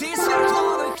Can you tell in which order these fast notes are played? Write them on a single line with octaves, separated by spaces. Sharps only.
A4 F4 G4 C5